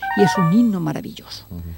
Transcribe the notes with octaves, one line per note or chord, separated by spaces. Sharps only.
G5
A#5
F#5
A#5
D5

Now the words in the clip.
y es un himno maravilloso.